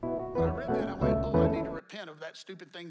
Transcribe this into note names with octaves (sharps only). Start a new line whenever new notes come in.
B2 B3 E4
F#4
E2 E3 B3 B4
C#5
E5
B2 A3 C#4 F#5
C#2 B2 A3 E5
E2 E3 A3 C#4 B4
A4
E4